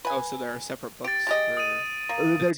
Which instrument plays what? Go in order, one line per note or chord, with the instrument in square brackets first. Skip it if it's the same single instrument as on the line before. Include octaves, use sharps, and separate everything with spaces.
[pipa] B4 G#5
[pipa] G4 [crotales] A6 D7
[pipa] G#3 G4 D#5
[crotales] D#6 D#7
[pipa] A#3